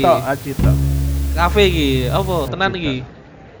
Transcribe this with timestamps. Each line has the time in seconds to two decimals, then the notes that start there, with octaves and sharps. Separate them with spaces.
0.59 C#2 C#3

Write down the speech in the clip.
Tok, aci tok. Kafe iki. Apa? Tenan iki.